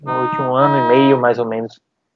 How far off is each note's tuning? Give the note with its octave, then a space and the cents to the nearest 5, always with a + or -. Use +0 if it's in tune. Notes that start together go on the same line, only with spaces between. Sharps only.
D#4 -15
D#4 +40